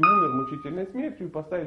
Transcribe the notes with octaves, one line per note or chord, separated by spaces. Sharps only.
D#6